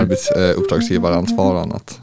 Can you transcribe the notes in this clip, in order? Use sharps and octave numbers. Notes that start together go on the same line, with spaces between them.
C5
D5
C5
G4
A#3
A#3
C4
A#3
C4